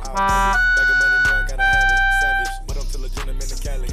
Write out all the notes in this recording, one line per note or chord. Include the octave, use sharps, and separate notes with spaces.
G3
F#5
G5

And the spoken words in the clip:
Out, bag it, bag of money, know I gotta have it. Savage, but I'm still a gentleman in Cali.